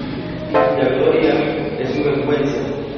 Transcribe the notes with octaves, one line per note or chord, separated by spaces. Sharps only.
A4 C5 D#5 E5 F#5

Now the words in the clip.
y cuya gloria es su vergüenza,